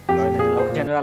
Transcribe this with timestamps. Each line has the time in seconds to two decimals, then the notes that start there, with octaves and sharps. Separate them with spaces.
0.09 F2 G4
0.39 A#2 G#4
0.59 C5
0.69 A#2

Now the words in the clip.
que obviamente la voz no era